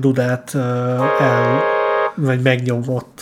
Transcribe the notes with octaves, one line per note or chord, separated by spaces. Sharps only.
G#4 A#4 C5 C#5 D#5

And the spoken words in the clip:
dudát ö, el, vagy megnyomott